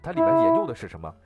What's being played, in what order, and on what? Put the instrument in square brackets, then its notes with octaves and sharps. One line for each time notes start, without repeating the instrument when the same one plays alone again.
[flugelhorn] E4